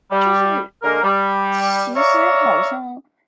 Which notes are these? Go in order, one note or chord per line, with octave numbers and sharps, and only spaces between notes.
G3
D3 G#3 A#3 A#4
G3
C#5 D5 E5 F5 A#5 C#6